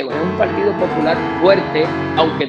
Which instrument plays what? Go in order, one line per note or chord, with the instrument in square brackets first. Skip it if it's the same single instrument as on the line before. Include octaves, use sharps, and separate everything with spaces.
[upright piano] F#2 D#3 A3
G2 E3
D2 D3 A#3
B3
A#3
F2 C#3 E3
D#2 C#3 E3
F#2 C#3 E3
C3 D#3 G3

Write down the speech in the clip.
es un partido popular fuerte, aunque